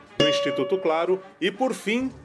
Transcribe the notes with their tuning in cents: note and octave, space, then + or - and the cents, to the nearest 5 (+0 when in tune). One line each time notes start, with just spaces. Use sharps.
C#5 +40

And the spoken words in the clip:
do Instituto Claro. E por fim,